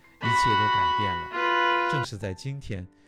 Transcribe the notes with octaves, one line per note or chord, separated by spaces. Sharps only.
F#4 B5
F4 B4